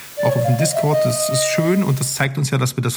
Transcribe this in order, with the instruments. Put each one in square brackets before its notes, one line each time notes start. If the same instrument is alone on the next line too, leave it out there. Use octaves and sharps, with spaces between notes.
[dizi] D5
C#5
F5
D#5
E5
D#5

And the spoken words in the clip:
Auch auf dem Discord, das ist schön und das zeigt uns ja, dass wir das